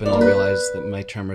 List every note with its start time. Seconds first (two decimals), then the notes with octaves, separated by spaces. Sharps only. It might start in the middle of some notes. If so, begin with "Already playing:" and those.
0.06 D5
0.13 A#3
0.21 B4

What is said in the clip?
and I'll realize that my tremor